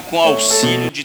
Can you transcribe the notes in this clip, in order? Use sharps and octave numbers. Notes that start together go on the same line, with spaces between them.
A3 C#5
A4
B2